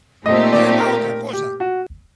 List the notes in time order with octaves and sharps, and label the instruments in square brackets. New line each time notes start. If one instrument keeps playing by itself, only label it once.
[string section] A#2 A3 C4 D#4 G4 [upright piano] D#5
[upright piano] D5
A#4
G4
F#4